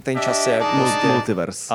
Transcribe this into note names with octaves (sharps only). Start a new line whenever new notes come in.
D4 G4 D#5 E5
D4 D#4 G#4 D5 D#5 A5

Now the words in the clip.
ten čas je prostě... multiverse.